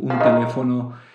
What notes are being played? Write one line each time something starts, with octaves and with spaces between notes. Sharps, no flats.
F3 F4
D#3 D#4